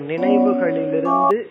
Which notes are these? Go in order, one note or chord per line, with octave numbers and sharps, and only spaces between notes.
B3 C#4 F4 C#5 D5 F#5
C#4 C#5
C#5 E5 F5 G#5 C#6 D6